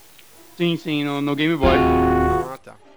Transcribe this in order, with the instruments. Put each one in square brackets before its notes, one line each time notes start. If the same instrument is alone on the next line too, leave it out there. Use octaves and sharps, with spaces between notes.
[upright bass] D1 D#2 [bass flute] C4 [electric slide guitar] F4 G#4 F5 [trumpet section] F#4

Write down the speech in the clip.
Sim, sim, no, no Game Boy, Ah, tá.